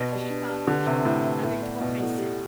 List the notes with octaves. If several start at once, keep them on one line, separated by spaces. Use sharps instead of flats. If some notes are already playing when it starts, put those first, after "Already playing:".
Already playing: B2
G4 B4 D5 A5
D4
G4 B4 D5 A5
D3 G4
C3 B4 E5 A5
A2 G4
B4 E5 A5
A2 B3
E4 A4 D5 F#5
B2 B3
E4 A4 D5 F#5
G4